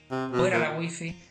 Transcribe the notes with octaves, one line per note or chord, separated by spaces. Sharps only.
C3
B2
A#2